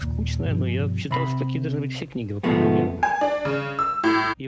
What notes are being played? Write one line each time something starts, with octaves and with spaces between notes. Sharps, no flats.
D#1 A#2
G2 B2 F3 G3
C3 B5
D2 B2 F3 G#3 A3 B3
G#5
D4
C#3
E6
A2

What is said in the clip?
скучная, но я считал, что такие должны быть все книги по программированию. И